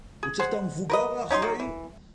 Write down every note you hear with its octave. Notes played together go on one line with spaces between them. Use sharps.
G#4
G#4 C5 F#5
A#4 B4 D#5
C#4 D#4 G#5 C6
D#3 F#3 A#3
E3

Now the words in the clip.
הוא צריך את המבוגר האחראי.